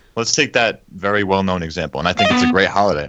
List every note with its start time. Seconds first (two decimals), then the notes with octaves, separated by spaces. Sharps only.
2.19 F5
2.25 D#5
2.31 B3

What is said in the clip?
Let's take that very well-known example, and I think it's a great holiday.